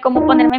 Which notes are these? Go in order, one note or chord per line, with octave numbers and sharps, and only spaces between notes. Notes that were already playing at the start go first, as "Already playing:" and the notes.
D#4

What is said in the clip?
cómo ponerme